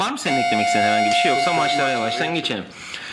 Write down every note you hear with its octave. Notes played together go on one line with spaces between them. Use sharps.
F5 F#5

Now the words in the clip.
Var mı senin eklemek istediğin herhangi bir şey yoksa maçlara yavaştan geçelim.